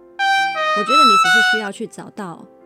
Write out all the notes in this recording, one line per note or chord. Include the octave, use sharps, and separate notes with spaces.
G5
D#5
E6
F#5